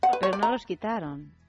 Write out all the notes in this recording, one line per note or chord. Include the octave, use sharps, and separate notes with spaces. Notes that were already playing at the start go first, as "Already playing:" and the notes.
F#5
B4
C#5
D5
A#5